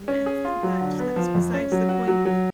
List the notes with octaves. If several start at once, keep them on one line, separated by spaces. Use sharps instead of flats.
C#4
G#4
F4
F#3
D3
B3
F3
F2
C#4
F#3
F#4
F#3
F#3